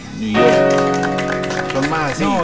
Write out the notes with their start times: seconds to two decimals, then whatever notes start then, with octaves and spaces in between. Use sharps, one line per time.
0.34 C#3 E3 F#3 D#4 F#4 D#5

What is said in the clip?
New York. Son más así. No,